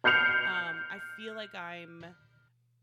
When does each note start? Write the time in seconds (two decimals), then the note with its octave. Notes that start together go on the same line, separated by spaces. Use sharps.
0.04 F6 G6 C7 C#7 F7